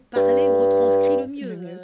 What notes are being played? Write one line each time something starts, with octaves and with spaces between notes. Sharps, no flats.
G2